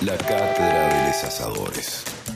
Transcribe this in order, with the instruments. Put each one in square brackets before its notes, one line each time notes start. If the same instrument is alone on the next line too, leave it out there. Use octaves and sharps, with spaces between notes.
[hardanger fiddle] G4 [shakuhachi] E5
[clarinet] G#5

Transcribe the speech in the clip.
La cátedra de los asadores.